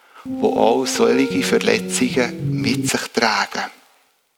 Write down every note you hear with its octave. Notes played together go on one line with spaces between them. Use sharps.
C4
A#4
F#3
F#3
E3
C#3
C3